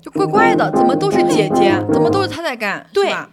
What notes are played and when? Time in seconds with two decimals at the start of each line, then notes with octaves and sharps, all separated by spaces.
0.15 D#3
0.35 G#3 C4 F4
0.53 D#3
0.73 G#3 C4 F4
0.92 D#3
1.12 G#3 C4 F4
1.31 D#3
1.50 G#3 C4 F4
1.69 G#2
1.89 D#3 A#3
2.08 G#2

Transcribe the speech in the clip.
就怪怪的，怎么都是姐姐，怎么都是她在干，对